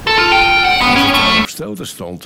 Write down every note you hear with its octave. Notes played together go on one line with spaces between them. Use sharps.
A4
F4
G5
F#5
B3
C#4
A3